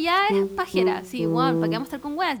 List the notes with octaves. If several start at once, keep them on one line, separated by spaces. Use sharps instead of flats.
G3
F#3
E3